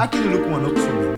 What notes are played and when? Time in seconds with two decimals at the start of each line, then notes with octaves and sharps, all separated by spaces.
0.12 A#3 D4 D#4 G4 A#4
0.76 A3 C4 D#4 G4 A#4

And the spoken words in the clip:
I, can look one up from him.